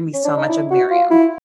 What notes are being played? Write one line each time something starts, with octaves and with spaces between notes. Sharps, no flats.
C#4
D4
D#4
E4
F#4
F4
E4